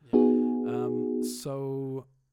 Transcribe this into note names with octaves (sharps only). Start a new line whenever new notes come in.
B3 D#4 F#4 G#4